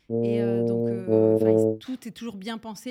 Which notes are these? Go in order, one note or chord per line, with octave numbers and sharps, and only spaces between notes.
A#2
A2
A2